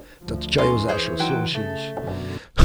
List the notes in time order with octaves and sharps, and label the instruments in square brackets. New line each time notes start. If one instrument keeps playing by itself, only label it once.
[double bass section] D2 F3
[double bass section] E3 [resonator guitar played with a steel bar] C#4 F4 D#5
[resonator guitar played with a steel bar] G#4 C5 C#5
G#2 F#3 G5
[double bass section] C#3 [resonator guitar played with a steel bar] A3
[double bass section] F#2 B2 D3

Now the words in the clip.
Tehát csajozásról szó sincs.